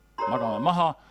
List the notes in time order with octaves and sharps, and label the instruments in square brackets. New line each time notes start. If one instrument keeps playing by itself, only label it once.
[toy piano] D4 G4 A#4 C#5 A#5 C6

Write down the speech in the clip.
magame maha,